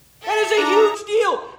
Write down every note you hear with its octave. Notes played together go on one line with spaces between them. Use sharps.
A4 E5
D4 A#5